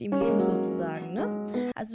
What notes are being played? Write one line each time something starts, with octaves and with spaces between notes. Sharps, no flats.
C#4
A#3
G#3
F#3
G#3
B3